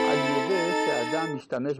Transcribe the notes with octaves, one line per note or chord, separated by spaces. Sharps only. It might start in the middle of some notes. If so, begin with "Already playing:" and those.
Already playing: C4 E4 A4 A6
D#4 A4 A6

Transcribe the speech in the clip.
על ידי שאדם משתמש